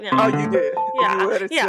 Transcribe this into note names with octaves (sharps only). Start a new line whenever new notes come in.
C3 C6
C3
D3 A4
A2
C5
A5
C6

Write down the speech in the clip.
I, no. Oh, you did. Yeah, you yeah.